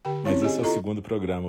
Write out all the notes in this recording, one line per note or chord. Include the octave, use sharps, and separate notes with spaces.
D3 G4 G5
C4 C#4 D#4 E4 C#5
G4 G#4 D#5 G#5
E4 F4 A4 D#5 A#5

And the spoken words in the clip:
mas esse é o segundo programa.